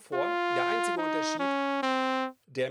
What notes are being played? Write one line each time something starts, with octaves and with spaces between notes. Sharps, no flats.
F4
D#4
C#4
C4